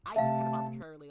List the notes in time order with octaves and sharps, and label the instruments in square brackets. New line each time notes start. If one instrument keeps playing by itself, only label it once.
[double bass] C3 A3 [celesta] E5 F5 [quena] A5